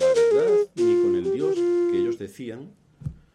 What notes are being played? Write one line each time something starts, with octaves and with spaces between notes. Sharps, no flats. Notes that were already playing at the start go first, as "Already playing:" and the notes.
C5
A#4
G#4
A#4
G#4
F4
G4
G4
F4